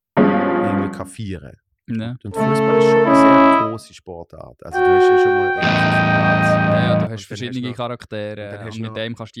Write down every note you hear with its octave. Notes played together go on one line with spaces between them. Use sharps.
G2 B2 F3 G#3 C#4 F4
C#3 A3 A4
A#4
C#4 E4 D#5
F#4 G5
E2 A2 D#5